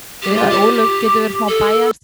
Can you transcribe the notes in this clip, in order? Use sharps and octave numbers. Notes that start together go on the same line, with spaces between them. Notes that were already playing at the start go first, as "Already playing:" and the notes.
G4
F4
G4
A4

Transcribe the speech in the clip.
Ég veit Já, að Ólöf getur verið smá bæjast